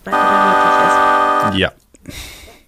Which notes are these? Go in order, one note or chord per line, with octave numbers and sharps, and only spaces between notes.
B3 D4 G4 D#5